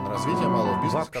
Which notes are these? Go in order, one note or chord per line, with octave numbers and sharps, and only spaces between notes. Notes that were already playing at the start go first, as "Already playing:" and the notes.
Already playing: C2 A5 B5
B5 C#6
A#2 F#3
B5 C#6
D#2 A5 B5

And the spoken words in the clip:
на развитие малого бизнеса, вообще,